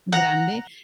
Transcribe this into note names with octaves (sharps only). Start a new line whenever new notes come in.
F#5 A#5